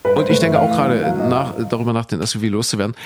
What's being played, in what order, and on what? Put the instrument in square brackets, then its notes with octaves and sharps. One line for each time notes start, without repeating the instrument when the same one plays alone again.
[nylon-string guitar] G2 [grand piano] B4
[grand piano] C5
[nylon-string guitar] A3 [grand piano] B4
[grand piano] E5
[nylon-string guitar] E3 [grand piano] F5
[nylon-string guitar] G2
[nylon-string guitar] F#3 [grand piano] F5
[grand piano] D#5
[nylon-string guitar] F2
[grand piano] F5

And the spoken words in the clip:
Und ich denke auch gerade nach, darüber nach, den SUV loszuwerden.